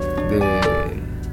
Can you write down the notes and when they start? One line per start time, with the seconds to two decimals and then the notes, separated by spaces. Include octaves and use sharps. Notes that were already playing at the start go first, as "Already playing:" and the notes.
Already playing: C#5
0.17 D4
0.41 D5 G#5
0.65 A4